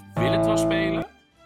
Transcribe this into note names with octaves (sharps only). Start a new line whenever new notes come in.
A1